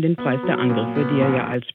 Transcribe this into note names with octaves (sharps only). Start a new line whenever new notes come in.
B3
F#3
A#2
B3
A#1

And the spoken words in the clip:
den Preis der Angriffe, die er ja als